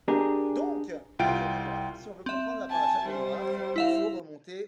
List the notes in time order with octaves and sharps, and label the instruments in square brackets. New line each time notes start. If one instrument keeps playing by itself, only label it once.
[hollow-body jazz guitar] D4 G4 G#4 A#4
[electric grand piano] C2 F4 G5 D7
[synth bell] C4 E5
[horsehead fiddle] G#5 A5
G3 C5
[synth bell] E4 E5 F5